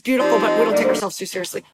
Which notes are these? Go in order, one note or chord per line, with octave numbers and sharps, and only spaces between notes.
F3 C4 D#4 G4 C5 D5
D#5
D2 D3 G3 A#3 D#4 D5
C5